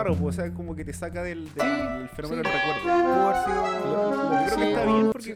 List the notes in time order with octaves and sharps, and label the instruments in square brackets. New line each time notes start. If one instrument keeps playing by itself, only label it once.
[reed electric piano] F2
[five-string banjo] D5 E5 F#5
[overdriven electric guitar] G4 [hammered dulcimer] C#5
[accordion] F4
C4
F#5
G#4
E5
G#3
G#3
C#4
G5
D#4
C#3
A3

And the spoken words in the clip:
raro, pues, o sea, como que te saca del, del- Sí, del fenómeno sí. del recuerdo. pues, Pudo haber sido... Lo- lo Yo que creo que sí- está bien porque sí.